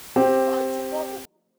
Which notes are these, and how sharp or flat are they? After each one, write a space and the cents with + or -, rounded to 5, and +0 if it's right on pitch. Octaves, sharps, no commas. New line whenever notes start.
C4 +10 G4 +0